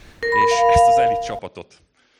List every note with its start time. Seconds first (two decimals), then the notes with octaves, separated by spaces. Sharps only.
0.23 A#4
0.32 B5
0.42 A#4
0.51 F5